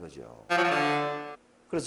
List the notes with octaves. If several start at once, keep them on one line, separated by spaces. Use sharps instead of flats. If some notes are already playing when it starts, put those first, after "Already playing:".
F3
F#3
F3
D3